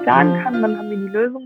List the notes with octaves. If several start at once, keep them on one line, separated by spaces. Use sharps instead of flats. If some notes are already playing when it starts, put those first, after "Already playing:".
Already playing: D4 F4
F3 G4
F4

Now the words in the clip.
sagen kann. Dann haben wir die Lösung